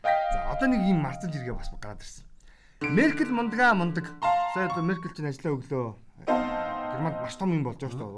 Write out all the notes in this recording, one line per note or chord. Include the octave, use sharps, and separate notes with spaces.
D#5 F5 G5 G6 A#6 B6
D3 D7
F5 A5 A#5 C6
C#6
B3 C4 D#4 C5 F5 A5